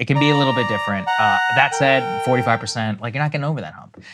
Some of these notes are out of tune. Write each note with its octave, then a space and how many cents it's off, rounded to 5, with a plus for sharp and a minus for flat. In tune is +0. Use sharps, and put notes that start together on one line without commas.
D5 +0 A#5 +0
F#5 +0 A#5 +0
A#4 -35 G5 +0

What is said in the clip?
It can be a little bit different. Uh, that said, 45%, like you're not getting over that hump.